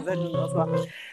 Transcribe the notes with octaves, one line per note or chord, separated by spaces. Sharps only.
E3 C5
C3 C#5
E3 A#4
B4
C5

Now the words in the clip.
Sendung draus machen.